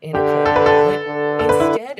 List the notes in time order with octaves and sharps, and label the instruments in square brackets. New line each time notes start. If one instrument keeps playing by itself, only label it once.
[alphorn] D3 [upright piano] G4
[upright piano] A4
B4
A4
[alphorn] D3
[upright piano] A4
B4
E4